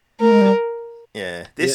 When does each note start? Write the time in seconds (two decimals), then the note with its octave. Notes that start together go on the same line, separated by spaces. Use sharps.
0.20 A3 A#4
0.31 G#3
0.41 G3